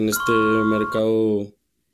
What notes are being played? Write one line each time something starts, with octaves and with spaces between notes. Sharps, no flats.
C6 C#6 F6